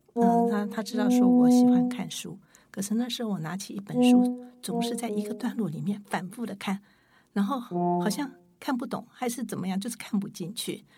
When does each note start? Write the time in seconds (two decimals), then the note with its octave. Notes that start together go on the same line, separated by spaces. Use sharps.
0.16 A#3
0.92 B3
3.94 B3
4.69 A#3
5.07 G#3
7.71 F3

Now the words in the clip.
嗯，他他知道说我喜欢看书，可是那时候我拿起一本书，总是在一个段落里面反复的看，然后好像。看不懂还是怎么样，就是看不进去，